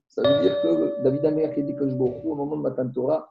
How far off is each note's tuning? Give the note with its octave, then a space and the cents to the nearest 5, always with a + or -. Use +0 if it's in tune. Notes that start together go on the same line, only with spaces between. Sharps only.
D5 -30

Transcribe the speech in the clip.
Ça veut dire que David Amer qui dit que je au moment de Matan Torah,